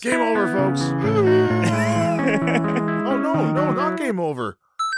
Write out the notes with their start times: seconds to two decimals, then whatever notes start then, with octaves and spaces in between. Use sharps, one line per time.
0.12 E4
0.35 B3
0.58 C#3
0.81 E3
1.04 A2
1.27 D#4
1.50 A2
1.73 G#3
1.96 E3
2.19 C#4
2.42 E3
2.64 G#3
2.88 E4
3.11 C#4
3.34 D#3
3.57 F#3
3.79 E4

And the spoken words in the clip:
Game over, folks. Oh no, no, not game over.